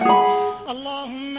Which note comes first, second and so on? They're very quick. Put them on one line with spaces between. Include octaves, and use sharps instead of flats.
F#5 G#4 B5